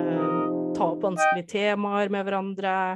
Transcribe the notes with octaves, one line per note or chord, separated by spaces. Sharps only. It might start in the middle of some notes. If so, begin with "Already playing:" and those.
Already playing: C3 F3 D#4
A#4 D#5
D#5 G5